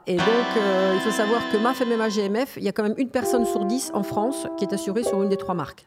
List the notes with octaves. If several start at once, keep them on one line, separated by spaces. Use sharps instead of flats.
F#3 G3 C4 E4 B4 C5 A6
F4 G4
E4
G4 C#5